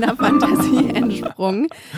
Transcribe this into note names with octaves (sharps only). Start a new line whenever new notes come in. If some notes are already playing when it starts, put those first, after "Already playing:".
G#2 G3 C4 D#4 D#6
D6
C6
G#2 G3 C4 D#4 D6
A#2 F3 A#3 D4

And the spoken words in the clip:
meiner Fantasie entsprungen.